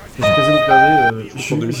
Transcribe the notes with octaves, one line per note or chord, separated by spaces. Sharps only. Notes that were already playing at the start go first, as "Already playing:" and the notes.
D#5
G5